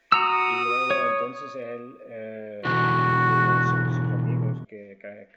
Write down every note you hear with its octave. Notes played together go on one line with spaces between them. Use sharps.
F#4 A#5 D#6 E6
C#5
B2 D3 E3 F#4